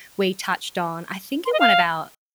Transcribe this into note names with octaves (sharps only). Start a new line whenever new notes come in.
C6
D#5
F5